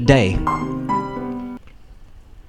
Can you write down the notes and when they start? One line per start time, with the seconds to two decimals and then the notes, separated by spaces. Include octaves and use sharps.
0.06 B3
0.33 D#3
0.47 C6
0.61 C3
0.89 G3 B5
1.16 B3